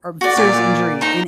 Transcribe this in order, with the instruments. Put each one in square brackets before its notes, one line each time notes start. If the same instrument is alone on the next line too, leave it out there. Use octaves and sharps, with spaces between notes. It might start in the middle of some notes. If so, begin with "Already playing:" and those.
[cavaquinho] F#4 D5
[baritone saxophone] A#2 [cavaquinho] D5
[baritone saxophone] D#4 [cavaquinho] C5 A#5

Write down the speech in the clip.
or serious injury in